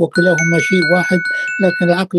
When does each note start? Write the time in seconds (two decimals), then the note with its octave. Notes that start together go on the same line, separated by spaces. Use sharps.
0.15 F#6
0.38 C#7
0.60 C#7
0.82 F#6
1.03 C#7
1.25 F#6
1.48 E7
1.70 F#6